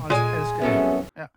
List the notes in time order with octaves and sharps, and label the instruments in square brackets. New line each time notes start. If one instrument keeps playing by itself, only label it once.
[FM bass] A#2 [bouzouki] G#3 G#5
[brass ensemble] C2 F#2 E5 [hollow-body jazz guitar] B3 C#4 A4